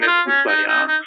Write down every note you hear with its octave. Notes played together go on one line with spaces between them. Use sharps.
D#4
F4
C#4
D#4
D#4
D#4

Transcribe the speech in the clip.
letzten zwei Jahren.